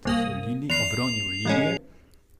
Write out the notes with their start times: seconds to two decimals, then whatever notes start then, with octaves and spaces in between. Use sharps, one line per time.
0.05 C2 A#3 D#6
0.70 E2 C7 F7
1.45 A1 G#3 C#4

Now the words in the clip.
tych lilii, obronił lilię